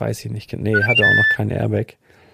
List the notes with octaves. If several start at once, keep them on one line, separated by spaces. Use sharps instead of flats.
F#6
G6
D7
F7
A6